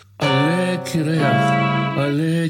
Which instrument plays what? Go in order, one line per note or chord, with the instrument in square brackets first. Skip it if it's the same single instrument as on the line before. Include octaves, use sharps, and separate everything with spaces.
[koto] C3 F#3 D5
[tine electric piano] C#3 G3 A3 [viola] E4 [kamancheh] F5 C#6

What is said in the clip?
«Але киреах, але